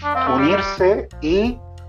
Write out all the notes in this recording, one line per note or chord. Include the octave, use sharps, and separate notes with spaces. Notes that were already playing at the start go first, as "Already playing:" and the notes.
D4
C4
A3
G3
G3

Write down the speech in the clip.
unirse y